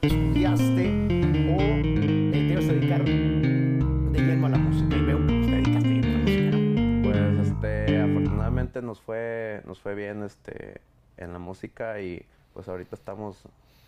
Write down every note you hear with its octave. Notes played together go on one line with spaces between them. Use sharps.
D3
A#1 D#3
D4
A#2
C4
F1 G#3
F3
D#2 D3
D#3
A#1 D3
D#3
G#2
D3
D#3
D2 D3
D#3
C3
D3
D2 D#3
C3
C2
C3
F1 D#3
D#2 D3
A#1 A#3
C4
A#2 D4
C4
D2 A#3
G3
D3
G#3
G1 A#3
G3
G2 D3 G#3
G#1
G2 D3
F1